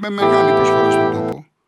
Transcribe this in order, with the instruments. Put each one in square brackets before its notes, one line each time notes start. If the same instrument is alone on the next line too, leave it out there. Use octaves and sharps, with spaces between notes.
[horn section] A2 E3 B3 E4 G4